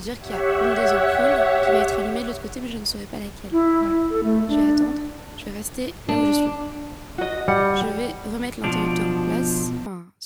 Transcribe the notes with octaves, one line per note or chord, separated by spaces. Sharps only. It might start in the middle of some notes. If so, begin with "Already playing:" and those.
G4 C#5 E5 F#5
E4
A4
A3
D4
D4
F#4 D#5
G3 F#5
B2 F3 D4